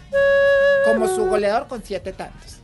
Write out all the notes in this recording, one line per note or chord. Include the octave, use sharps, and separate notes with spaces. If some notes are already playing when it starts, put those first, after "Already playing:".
C#5
F#4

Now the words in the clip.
Como su goleador con siete tantos.